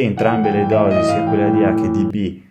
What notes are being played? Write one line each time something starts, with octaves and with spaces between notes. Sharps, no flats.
E3 F#5
A2
G5
E3
A2 E5
E3 D#5
A2 F5
E3 G5
A2
E3
A2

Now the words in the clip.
entrambe le dosi, sia quella di A che di B,